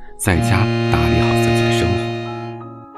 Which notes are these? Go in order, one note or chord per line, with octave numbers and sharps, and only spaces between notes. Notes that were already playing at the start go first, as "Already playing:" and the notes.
A#2 F4 D#5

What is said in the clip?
在家打理好自己的生活。